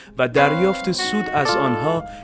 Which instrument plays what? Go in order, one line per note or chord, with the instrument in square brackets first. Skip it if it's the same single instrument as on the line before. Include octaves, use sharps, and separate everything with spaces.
[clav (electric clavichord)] C4 B4 C#5 [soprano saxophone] F5
[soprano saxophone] F#4
[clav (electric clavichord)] F4 D5 [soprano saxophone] A4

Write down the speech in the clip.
و دریافت سود از آنها